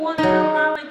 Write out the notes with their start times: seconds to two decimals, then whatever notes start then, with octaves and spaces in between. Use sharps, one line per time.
0.18 D#4
0.23 F#3
0.28 G#4